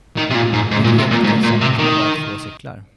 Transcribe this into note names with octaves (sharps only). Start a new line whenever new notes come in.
D#3
C3
A#2
G#2
G#2
A#2
C3
A#2
G#2
A#2
C3
D#3